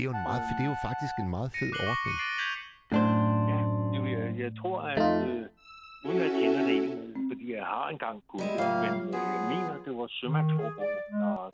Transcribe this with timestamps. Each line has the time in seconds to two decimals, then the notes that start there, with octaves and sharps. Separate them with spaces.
0.13 F#5 A5
1.54 A#6 C#7 D#7
1.72 D6 F#6 C7 F#7 G7
1.87 C#6 D6
2.05 C#7 D#7
2.18 D6 A6 C7 D7 F#7
2.38 G6 G#6 B6 F7 F#7
2.92 F#2 A2 D4 C5
4.97 F2 A3 D#4 F4
5.56 E6
6.01 C#4 E4 F#4 A4 E5 G#5
7.16 C4
8.38 G3 G#3 E4
8.58 A2 C#3 F#3 A#3 F4 C#5 F5
9.13 F3 B3 G#4
10.25 D#3
10.58 G#4
10.79 D5
11.09 G#3